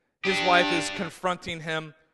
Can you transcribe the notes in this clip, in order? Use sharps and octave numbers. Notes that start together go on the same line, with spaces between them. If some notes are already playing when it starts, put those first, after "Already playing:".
D4 G4